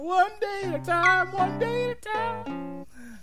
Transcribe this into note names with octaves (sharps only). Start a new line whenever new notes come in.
C3
C#6 B6
C3 G3 D4
G#2 B4
F3 C#4